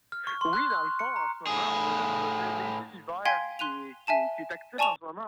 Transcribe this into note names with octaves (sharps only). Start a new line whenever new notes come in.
F6
C#6
C6
F#6
F#6
C#7
A#5
A2 G#4
F5 G5 G#5 C6 G#6 B6
C6 F#6 D#7 F7
E5 G#5 A5 E7
D5 G#5 A5 C#6 E7 F7